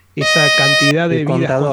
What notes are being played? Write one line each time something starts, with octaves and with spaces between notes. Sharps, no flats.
D#5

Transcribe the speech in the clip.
esa cantidad de vidas contador.